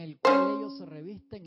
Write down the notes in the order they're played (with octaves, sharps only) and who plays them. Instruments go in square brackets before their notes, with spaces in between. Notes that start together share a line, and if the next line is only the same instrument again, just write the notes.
[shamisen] C#4 C5